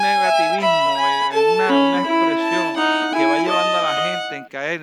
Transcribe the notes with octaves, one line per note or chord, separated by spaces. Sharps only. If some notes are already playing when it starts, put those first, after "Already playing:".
Already playing: G#5
E5
E5 B5
G#5
A4 A5
C#4 B5
E4
A5
D#4 F#5
E4 G#5
D#5 A5
F#5